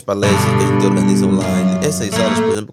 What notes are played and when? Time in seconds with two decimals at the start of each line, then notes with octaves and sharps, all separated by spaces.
0.23 G2 B2 D3
1.41 F#2 F4
2.12 A3 A#3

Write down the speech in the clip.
palestras que a gente organiza online, essas aulas, por exemplo,